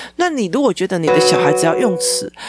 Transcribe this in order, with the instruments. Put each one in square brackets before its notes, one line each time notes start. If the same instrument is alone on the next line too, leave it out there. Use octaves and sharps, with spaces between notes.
[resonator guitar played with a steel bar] F#3 [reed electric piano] B4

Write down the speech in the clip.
那你如果觉得你的小孩只要用尺，